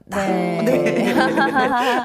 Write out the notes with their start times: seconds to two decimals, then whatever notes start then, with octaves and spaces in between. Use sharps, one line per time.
0.26 A3 E4 G4 D5
0.69 F3 C4 F4 A4 D5
1.12 E3 A3 E4 G4 C5
1.55 A3 C4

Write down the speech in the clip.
네. 네.